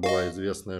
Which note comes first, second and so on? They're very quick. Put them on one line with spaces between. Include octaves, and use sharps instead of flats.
F5 F#4 D#5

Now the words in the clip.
была известная